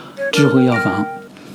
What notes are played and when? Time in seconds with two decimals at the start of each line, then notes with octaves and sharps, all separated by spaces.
0.18 C#5
0.33 D4 A#4 F6
0.56 G5
0.72 F6 A#6 D7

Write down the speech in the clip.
智慧药房、